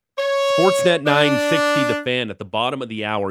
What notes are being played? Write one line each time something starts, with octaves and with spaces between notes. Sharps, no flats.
C#5
D4